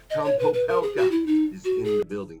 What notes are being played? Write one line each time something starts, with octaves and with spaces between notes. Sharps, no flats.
D#5
C#5
B4
B4
A#4
G#4
F#4
E4
D#4
F#4
G#4